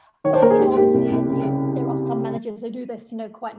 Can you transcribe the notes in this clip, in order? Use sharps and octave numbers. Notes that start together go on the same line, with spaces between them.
D#3 C#5
C5
D#2 A#4
G#4
G#2 G4
A#3 G4
C2
C2
C#3
C#3